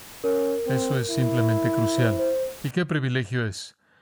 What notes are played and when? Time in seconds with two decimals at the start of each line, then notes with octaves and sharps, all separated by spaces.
0.24 C#4 A#4
0.66 C4
1.10 E4
1.98 C5
2.19 C5